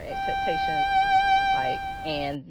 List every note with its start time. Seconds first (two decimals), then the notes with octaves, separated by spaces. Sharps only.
0.12 G5